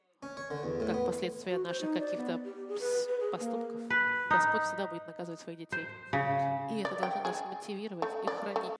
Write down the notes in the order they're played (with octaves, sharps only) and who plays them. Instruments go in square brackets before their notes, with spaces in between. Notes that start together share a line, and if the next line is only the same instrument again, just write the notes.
[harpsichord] C#4
C#5
D3
E2
A2
B3
[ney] F#4
C5
D#4
D5
B3
G4
G#4
B4
B4
G#4
A#3
[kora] B4
D#4
C5
C#3
[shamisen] D5
G5
G#4
A3
D5
A3